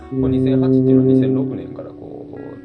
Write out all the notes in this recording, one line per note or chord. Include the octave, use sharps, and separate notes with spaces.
C3